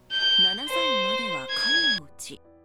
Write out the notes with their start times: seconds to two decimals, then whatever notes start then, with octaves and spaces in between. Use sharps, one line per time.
0.12 G6
0.68 C5
1.50 G#6